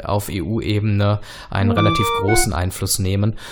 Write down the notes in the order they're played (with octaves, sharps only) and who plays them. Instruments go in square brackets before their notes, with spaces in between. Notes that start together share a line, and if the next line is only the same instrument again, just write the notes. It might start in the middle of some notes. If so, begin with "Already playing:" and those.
[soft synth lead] A#3
[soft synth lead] E3 [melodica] D6
[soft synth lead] A#4
[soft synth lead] F4 [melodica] F#5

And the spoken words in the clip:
auf EU-Ebene einen relativ großen Einfluss nehmen